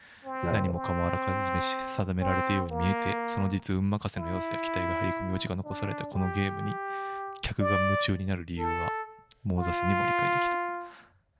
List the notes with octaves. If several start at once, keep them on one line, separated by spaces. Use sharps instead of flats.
C4
C4
C4
A#3
E4
D4
G4
D5
A4
F4